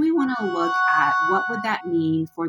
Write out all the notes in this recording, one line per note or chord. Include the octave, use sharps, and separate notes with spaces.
F#5 C#6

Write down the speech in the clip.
we want to look at what would that mean for